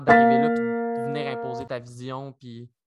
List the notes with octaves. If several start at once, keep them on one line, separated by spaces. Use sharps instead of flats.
A#3 F5 F6 A6 B6